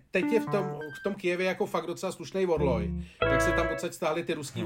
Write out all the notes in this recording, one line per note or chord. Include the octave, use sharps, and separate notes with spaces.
D4
D3
G6
D2 F3
A1 E4 B4 C#5 E5